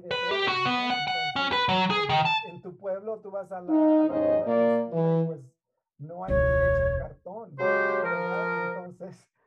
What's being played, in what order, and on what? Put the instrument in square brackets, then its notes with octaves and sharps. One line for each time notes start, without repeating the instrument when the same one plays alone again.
[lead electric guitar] B4
G4
F#4
B3
F#5
F#5
C#4
B4
F#3
G#4
D#3
A5
[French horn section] D#4
D#2 G#2 C#4 D#4 C5 D#5
A#2 A#3 D5
E3
[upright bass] E1 C#2 [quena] C#5
[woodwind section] C#3 F#3 G#3 G4 C5
F3 A#4